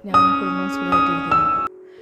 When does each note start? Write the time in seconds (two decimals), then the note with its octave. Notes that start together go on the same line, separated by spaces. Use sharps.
0.13 C#4 D#6
0.92 D#6
1.31 E6